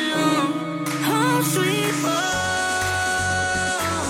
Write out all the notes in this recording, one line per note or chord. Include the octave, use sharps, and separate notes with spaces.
C#3 E3 D4 D#4 D#6 C#7